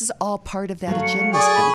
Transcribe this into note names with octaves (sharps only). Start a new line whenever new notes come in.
F#3 A3 F5
C#7
F5
G#4 D5 C#6
B5